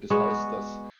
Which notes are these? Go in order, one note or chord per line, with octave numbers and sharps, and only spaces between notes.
G#3 B3 F#4 D5